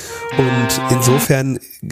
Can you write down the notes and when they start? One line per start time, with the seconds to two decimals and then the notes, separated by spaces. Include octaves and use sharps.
0.09 A#4
0.33 C3
0.78 C5
1.03 G#3 A#3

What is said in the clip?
Und insofern